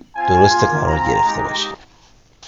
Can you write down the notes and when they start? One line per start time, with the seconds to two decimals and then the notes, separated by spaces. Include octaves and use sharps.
0.14 C4 F4 G#5
0.50 A#3 F4
0.86 C4 F4 A#5
1.23 G#3 D#4 G4